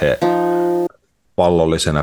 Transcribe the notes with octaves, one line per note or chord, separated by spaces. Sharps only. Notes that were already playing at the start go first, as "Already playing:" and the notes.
F3 D#4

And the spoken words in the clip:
he pallollisena